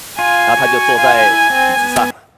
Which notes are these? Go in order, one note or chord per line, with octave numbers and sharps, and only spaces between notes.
F4 G#5
F#4
F4
E4
C4
B3